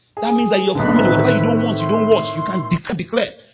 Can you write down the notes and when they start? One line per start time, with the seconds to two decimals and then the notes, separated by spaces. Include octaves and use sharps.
0.17 G#4
0.75 B1 D3 B4
0.95 A2 D#3 C4
1.79 C6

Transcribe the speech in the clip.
That means that your family, whatever you don't want, you don't watch, you can declare.